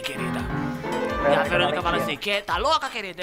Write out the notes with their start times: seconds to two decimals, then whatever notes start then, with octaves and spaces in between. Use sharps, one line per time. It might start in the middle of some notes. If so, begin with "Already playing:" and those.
Already playing: C5
0.15 E2 B2 G#3
0.49 E2 D3 G#3
0.83 G#1 G#2 F3 A3 A4
0.93 B4
1.00 C5
1.09 D5
1.18 G#1 G#2 E3 A3
1.52 D2 C3 F3
1.87 E3 A3 D5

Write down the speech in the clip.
querida. e a Verônica fala assim: que, Tá louca, querida?